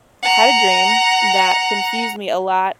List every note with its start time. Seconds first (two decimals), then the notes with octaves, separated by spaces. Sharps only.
0.22 F#5 A#5